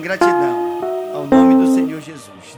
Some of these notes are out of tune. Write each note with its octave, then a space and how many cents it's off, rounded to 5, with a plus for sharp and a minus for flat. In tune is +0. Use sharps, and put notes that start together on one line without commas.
F4 +0 G#5 +45
F#4 +0 E5 +0
C4 +15 A4 +30